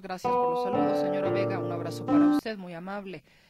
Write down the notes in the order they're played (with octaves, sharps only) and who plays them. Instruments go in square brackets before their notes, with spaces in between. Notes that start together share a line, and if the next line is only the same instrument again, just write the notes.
[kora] B3
D3 C4
A#2
[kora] C4 [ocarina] D4